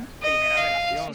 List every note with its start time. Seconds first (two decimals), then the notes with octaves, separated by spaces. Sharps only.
0.23 D#5
0.57 F5